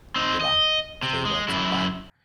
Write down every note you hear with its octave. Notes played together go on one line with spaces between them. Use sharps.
C4 D#4
D#5
C3
G#3
F#2 E4